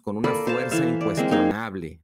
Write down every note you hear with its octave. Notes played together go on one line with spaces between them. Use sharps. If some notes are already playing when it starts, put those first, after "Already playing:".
A#3 A4 D5 B5
C5 F5 A5
E3 A4 E5 F5
D5
G#3 A#3 C4
A#3 D#4 G#4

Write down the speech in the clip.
con una fuerza incuestionable.